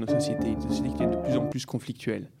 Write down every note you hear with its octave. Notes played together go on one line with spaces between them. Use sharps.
D3 D5
D2
D2
F3 D#5
D5
D3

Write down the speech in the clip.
nos sociétés, une société qui est de plus en plus conflictuelle.